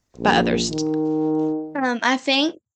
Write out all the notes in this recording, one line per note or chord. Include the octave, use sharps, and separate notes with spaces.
A#1
D#3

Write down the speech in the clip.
by others? Um, I think